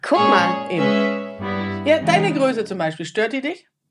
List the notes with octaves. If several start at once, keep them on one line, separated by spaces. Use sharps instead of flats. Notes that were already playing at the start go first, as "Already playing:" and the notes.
A#2 G#3 C#4 G#4 C#5
G#3 C#4 G#4 B4 E5
G2 G3 B3 E4
C#3 E3 G#3 D#4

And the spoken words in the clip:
Guck mal. Eben. Ja, deine Größe zum Beispiel, stört die dich?